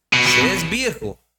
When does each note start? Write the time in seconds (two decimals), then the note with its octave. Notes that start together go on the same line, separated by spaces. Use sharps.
0.13 B2
0.27 B2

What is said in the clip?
Se es viejo